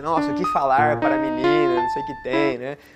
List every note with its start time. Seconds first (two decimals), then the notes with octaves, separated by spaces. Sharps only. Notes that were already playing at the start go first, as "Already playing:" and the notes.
0.17 D4
0.44 D#6
0.78 A#2
1.02 D#4
1.44 F4
1.77 A5
2.33 E4